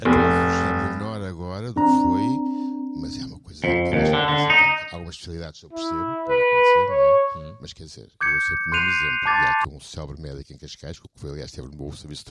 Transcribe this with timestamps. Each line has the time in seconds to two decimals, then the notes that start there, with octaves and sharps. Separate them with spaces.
0.05 F1
1.76 C4 D4 A#5
3.64 F2
3.93 D#2
4.13 D3
4.28 D3
4.50 D#4
5.73 E4
6.28 B4
6.89 C#5
8.21 D6 G6 G#6 C#7
8.72 C6 F#6 G6 C7 D#7 F7
9.26 A5 C6 D6 G#6 A6